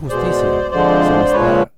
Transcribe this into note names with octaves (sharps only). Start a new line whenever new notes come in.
B2 G#3 C5 D5
F2 D3 F3 G#3 C5 D5
A#2 F3 G#3 B4 C#5